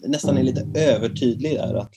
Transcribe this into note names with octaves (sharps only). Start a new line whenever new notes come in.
G2 A#2 D3 D#3 G3
F#2 A#2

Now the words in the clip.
nästan är lite övertydlig där, att